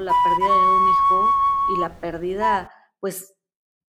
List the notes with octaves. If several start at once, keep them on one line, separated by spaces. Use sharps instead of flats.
B5
B5
C#6
B5